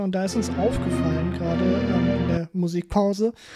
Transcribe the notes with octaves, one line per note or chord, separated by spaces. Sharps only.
E2 C3 F3 A4
C#5
D#5
E2 B2 G3 A#3 D5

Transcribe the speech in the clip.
Und da ist uns aufgefallen, gerade ähm, in der Musikpause,